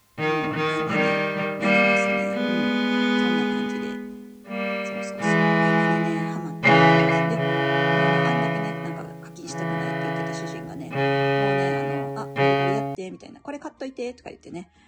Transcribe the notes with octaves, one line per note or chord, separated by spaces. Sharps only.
D#3
D#3
D#3 G3
G3 A#3
G#3 B3
G3 A#3
E3 G#3
C#3 E3
C#3 E3
C#3 E3
C#3
C#3